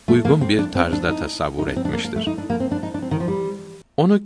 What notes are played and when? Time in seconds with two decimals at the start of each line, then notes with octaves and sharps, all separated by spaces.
0.08 A3
0.25 A#3
0.41 C4
0.59 D4
0.75 C4
0.93 D4
1.09 D#4
1.59 D#4
1.68 D4
1.76 C4
1.85 D4
1.93 A#3
2.04 A#3
2.16 A3
2.27 D#4
2.38 D4
2.50 A#3
2.60 C4
2.71 D4
2.83 D#4
2.94 D4
3.02 C4
3.11 D#3
3.20 F3
3.28 G3